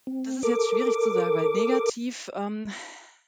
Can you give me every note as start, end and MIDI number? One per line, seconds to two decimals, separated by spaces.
0.07 0.43 60
0.43 1.89 69
0.43 1.89 70
0.43 1.89 86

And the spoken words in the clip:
Das ist jetzt schwierig zu sagen, weil negativ, ähm,